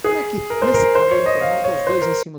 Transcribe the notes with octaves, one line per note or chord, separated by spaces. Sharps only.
G#4
A#4
C5
A#4
C5
C#5
D#5
F5
C#5
C5
A#4